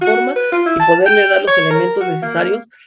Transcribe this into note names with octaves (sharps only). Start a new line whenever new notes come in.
F#4
B4
F4
E4
A5
G5
C#5
A#4
F#4
A#3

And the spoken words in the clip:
forma y poderle dar los elementos necesarios